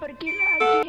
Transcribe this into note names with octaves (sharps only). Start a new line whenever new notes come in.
D7
A4 F#5